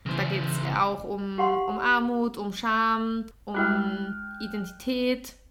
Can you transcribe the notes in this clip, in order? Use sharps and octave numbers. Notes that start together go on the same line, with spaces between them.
C#3 E3 C5
G4 F#5 C6
G#3 E4 F#4 G5 F6 F#6